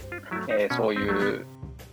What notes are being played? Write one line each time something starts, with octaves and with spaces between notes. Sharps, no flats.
F4
F#3 A3 E4
D#4
B2 C#4
C4
F#3 A3
B3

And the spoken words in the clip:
えー、そういう、